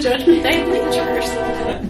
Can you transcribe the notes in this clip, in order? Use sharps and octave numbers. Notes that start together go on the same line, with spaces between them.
B3 E4 G4 A#4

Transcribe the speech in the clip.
Judgment Day bleachers,